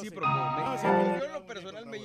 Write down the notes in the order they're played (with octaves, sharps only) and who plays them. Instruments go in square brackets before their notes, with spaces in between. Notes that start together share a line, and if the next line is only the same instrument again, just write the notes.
[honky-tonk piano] C#2 A#5 [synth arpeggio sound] D#6
[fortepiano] F3 A5 [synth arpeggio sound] G3 [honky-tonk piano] D5 F5 F#5